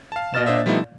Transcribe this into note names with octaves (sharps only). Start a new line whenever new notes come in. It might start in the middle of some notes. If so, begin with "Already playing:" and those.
F5 A5
B2 D#5 F6 A6 E7
D4 C5 D#5 E5
F3 G3 A3 B3 D#4 E4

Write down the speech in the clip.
Eh,